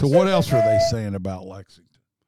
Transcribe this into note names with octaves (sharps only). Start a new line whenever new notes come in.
C5
D5
E5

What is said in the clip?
So, what else are they saying about Lexington?